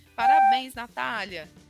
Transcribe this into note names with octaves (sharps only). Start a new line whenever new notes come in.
G5